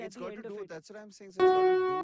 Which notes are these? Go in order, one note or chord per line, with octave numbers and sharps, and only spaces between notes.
F#4